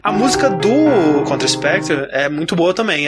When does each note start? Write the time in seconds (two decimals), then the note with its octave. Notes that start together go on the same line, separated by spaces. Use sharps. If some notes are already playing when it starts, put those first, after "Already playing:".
0.07 D#3 F#4
0.14 G4
0.22 F#4
0.33 C3 G4
0.60 C2 G#4
0.86 C2
1.13 D#3
1.39 C3
1.65 D#3